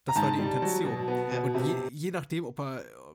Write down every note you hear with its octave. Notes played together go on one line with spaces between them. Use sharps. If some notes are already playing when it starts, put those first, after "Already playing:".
A#5
G#2 A5
G3
F#3
B2
B3
B2
C3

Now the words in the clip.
Das war die Intention. Ja, Und je, ja. je nachdem, ob er